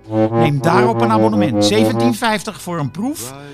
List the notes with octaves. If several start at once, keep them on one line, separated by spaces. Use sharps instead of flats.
A2
A#2
A#2
B2
A#2
A2
G#2
G#2
A2
A#2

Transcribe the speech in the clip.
Neem daarop een abonnement. 17,50 voor een proef